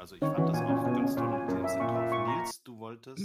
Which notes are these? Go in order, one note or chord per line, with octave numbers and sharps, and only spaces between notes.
D#3 C#5
E3 F#4
A#2 G#5
A#2 C#4
B2 G#5
C#4
A#2 C#5
G#5
F#2 A#4
E5
A#2 C#6
E5
C#6
A#5